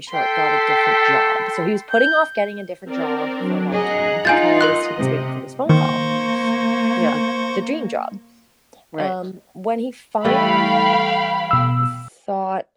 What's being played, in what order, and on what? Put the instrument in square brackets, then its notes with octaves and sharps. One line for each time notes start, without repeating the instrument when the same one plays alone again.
[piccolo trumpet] A4 [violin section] G5 C6 B6
[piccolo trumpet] G6
[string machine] C4 A#4 D5
F#3 D4
[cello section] G#4 D#5 [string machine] F#5 A#5 F#6
[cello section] D#4 F4 [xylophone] G#5 G6 A6
[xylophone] A#4 C6 F#6 [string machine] D#5
[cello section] C3
[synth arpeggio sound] D#3 [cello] A#3 [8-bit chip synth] C5 C#6
[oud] E3 G3 A3 [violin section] F5 G5 B5
[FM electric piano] B2 E6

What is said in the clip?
short, got a different job. So he was putting off getting a different job for a long time because he was waiting for this phone call. Yeah. The, the dream job. Right. Um, when he finally thought,